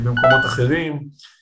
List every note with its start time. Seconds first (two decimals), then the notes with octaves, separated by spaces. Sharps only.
0.17 F#6
0.24 E5
0.30 F#6